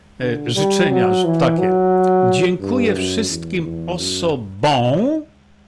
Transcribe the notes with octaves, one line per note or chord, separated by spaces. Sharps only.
D3
G3
F#3
E3
F#3
G2
F#2
E2
E2
F#2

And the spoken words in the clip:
y, życzenia takie, dziękuję wszystkim osobom,